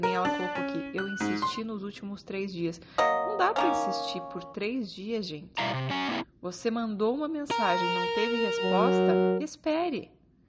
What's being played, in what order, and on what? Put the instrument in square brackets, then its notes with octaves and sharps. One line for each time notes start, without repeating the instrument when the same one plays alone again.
[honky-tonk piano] A#4
D4
C#4
F#6
G#2
C6
[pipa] F#3 A#3 D#5
D#3 A#3 C#4
[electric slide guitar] B2 G3 E4 E5 F5 A#5
C3
F#3 C#4 G#5
A#3 C4 E4
[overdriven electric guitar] A#4 A#5
[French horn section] F#3